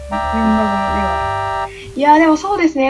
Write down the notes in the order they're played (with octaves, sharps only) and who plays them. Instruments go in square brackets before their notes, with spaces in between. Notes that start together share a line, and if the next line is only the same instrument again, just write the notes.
[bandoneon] D5 E5 G5 A#5